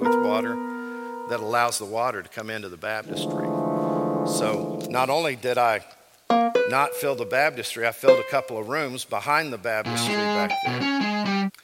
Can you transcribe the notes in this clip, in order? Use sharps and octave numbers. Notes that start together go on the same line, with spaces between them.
B3 A#4
D3 E3 F3 G#3 A3
A#3
B4
C5
A#2
G#3
G5
B2
C#4
G#3
G3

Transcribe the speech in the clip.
with water that allows the water to come into the baptistry. So not only did I not fill the baptistry, I filled a couple of rooms behind the baptistry back there.